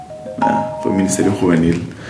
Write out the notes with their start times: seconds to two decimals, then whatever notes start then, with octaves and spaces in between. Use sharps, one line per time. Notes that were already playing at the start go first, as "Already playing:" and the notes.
Already playing: F#5
0.10 D#5
0.26 C5
0.42 D#5 G#5 A#5
0.58 D#5
0.74 D#5
0.90 D#5
1.06 D#5
1.22 F#5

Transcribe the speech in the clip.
ya, fue ministerio juvenil.